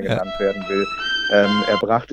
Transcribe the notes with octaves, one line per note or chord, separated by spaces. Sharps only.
E5
E6
G6
F5 C6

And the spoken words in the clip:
genannt ja. werden will, ähm, erbracht.